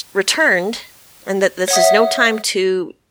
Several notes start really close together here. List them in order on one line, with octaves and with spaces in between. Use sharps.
C#5 F#5 D#6 E5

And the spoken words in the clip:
returned, and that this is no time to